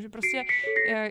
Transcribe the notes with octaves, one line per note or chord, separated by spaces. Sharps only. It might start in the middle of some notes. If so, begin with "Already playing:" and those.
F#4 C7 D7
B6 C#7
A4 C#5
A#6 C7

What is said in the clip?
že prostě uh,